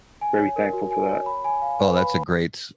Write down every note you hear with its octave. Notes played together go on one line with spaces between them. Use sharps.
G#5
C#5
A#4
F#4
G#5
C#5
B5
G#5
F5
B4
B5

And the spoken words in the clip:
very thankful for that. Oh, that's a great.